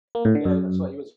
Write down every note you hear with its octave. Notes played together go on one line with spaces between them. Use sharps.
A#3
A2
D3
F#2